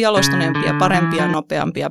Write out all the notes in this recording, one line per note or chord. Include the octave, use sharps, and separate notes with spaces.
C#3
D3
E3
F3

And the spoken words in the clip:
jalostuneempia, parempia, nopeampia